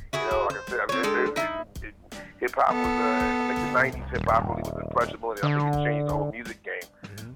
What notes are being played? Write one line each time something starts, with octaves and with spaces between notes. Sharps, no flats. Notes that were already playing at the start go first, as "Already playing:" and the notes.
E4 F#4 G#4
C5
C4 C#5
G#3 D4 A4 G5
D#4 E4
B3 A4
D#1
D3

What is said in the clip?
you know, like I said, I mean, there's, there's, hip hop was, uh, I think the '90s hip hop really was impressionable, and I think it changed the whole music game.